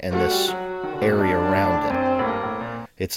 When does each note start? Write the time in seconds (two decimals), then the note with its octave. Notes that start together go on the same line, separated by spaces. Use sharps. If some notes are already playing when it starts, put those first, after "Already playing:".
0.12 A3 F#4
0.31 G3
0.48 F#3 F#4
0.83 D#3
0.93 D3
1.01 A#2
1.10 F#2
1.19 G2 D4
1.37 G2
1.55 A2
1.72 A2
1.90 F#2 C4
2.19 A2
2.26 G2 A#3
2.43 A2
2.61 A#2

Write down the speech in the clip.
and this area around it. It's